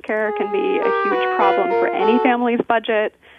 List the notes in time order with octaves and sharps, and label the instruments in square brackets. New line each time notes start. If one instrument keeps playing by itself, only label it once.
[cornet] G#4
[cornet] G4 [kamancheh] A#4
[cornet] F#4 [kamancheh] B4
[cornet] F4 [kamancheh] B4
[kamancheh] A#4
[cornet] F#4 [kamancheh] A4